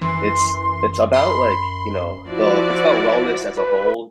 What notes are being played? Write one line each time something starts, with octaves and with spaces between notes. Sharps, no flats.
F#2 E3 C6
B5 C6
F3 E4 F#4 D5
B4